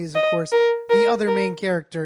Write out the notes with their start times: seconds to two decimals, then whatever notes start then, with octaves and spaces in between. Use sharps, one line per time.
0.15 D#5
0.52 A#4
0.90 A#4
1.27 A#4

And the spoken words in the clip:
is, of course, the other main character